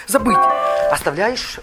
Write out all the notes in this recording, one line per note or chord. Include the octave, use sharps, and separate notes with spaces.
C5
F#4
G5
E5
D5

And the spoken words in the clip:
забыть? Оставляешь,